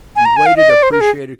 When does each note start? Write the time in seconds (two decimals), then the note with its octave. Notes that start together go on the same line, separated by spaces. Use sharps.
0.16 G#5
0.25 A#5
0.36 G#5
0.46 F5
0.57 D#5
0.70 D5
0.83 C5
0.92 A#4
1.01 G#4